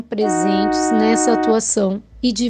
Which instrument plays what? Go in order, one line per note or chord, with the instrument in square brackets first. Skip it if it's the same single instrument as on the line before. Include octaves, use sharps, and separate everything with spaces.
[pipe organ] D#4 F#4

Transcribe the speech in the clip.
presentes nessa atuação e de